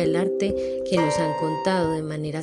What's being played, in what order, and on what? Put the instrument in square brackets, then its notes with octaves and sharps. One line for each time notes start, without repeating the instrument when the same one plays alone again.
[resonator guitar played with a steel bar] A4 C5 D5 [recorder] A#5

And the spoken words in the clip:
del arte que nos han contado de manera